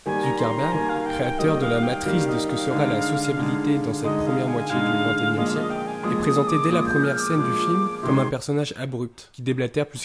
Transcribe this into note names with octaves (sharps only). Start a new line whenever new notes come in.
D#3 G3 A#3 G#5
A#5
C6
A#5
D#3 G3 A#3 G#5
F5
G5
G5
D#3 G3 A#3 D#5
F5
G5
D#3 G3 A#3 F5
D#5
F5
D3 G#3 D#4
D3 G#3 D#4
D3 G#3 D#4 D#5
F5
G#5
D3 G#3 D#4 F5
A#2 F3 G#3 D#5
D#5
G5
G#5
A#2 F3 G#3 D#6
D#6
D6
A#2 F3 G#3 D#6
G6
F6
D6
A#2 F3 G#3
C3 D#3 G#3 C6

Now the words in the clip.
Zuckerberg, créateur de la matrice de ce que sera la sociabilité dans cette première moitié du XXIe siècle, est présenté dès la première scène du film comme un personnage abrupt, qui déblatère plus